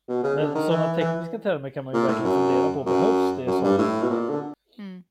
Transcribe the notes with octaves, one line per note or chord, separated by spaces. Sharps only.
B2
C#3
D3
D#3
E3
E3
A#2
A2
F#2
F#2
F#2
G2
A2
B2
A#2
D3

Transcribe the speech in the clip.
Men sådana tekniska termer kan man ju verkligen fundera på. Behövs det i sången eller? Mm.